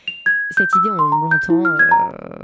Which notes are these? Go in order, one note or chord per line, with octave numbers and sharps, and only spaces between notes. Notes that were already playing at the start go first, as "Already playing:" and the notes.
F7
G#6
G6
E6
C6
A#5
G6
E4
F6
G#6
A#5